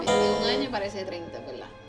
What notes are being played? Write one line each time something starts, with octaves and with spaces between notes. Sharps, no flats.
E2 G#2 B3 F5 G5 A#5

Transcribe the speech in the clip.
21 años parece 30, ¿verdad?